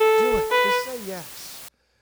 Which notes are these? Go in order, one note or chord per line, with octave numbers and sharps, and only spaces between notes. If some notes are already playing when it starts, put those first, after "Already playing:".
Already playing: A4
B4